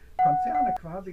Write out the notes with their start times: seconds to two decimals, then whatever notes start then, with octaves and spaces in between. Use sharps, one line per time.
0.19 F#5
0.55 F#5